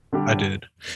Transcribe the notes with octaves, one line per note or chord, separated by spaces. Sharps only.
D3 G3 D4 G4